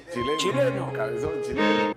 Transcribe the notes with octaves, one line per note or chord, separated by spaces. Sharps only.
C6
C3 C#4
G#4
G#3 D#4 A4 A#4 C5 C#5